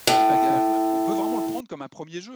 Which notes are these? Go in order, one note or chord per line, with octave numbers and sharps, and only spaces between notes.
A2